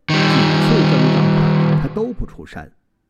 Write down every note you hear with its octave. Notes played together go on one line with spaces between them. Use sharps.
D#3 G3